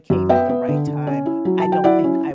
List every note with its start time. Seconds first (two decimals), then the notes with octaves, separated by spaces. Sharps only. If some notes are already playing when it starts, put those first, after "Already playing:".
0.10 F#2
0.29 B3 E5 G5
0.49 B3
0.68 D3
0.87 D3
1.07 C#4
1.26 E4
1.45 F#3
1.60 A5
1.65 F#3
1.72 G5
1.84 E4 D5 F#5
2.04 C#4